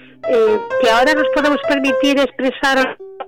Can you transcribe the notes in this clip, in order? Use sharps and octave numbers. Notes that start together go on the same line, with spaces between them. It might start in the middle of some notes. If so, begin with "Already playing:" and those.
E5
A#4
C5
C5
C5
C#5
E5
C5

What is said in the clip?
eh, que ahora nos podemos permitir expresar